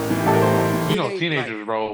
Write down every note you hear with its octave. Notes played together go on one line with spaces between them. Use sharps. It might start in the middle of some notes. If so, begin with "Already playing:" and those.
Already playing: A1 A2 A#4
E3
G4
A1 A4
A#4
A2 C5
A1
E3